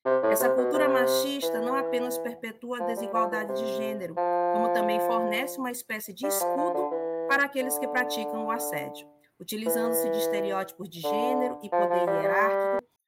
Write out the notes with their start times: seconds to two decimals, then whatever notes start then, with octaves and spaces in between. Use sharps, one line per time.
0.05 C3
0.23 A2
0.40 C3
0.57 B2
0.74 C3
1.43 E3
2.80 F3
2.97 G3
3.14 F3
3.32 E3
3.48 C3
4.17 F3
6.23 G3
6.41 F3
6.57 F3
6.74 D3
6.91 E3
7.61 D3
9.66 E3
11.04 D3
11.72 F3
11.90 F3
12.07 G3
12.23 G3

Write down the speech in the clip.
Essa cultura machista não apenas perpetua a desigualdade de gênero, como também fornece uma espécie de escudo para aqueles que praticam o assédio. Utilizando-se de estereótipos de gênero e poder hierárquico,